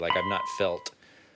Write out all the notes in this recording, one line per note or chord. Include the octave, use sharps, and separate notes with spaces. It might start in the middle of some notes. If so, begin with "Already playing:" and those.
B5 C6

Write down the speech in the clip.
like I've not felt